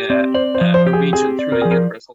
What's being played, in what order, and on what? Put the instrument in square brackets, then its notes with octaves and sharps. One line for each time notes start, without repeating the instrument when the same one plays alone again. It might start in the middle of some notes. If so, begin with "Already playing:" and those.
Already playing: [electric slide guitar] G4
[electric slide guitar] C4 [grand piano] D5
[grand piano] C5 [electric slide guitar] D5
[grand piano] C5
[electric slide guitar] F3
[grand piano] C5
[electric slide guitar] G4
[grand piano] G#4
[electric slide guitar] C4 [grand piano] G#4
[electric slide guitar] D5
[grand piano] A#4
[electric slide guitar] F3 [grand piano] G#4
[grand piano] A#4